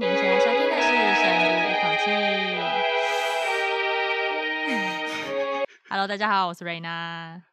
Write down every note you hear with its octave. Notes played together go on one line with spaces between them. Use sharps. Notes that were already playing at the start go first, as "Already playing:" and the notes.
Already playing: C#4 G#4 B4
B3 D#4 A#4 E5 G#5
G#4 D#5 G5
G#4 B4 E5 G5
G4 A#4 D#5 G5
D#4 A#4 D#5 G5
C#4 G#4 C#5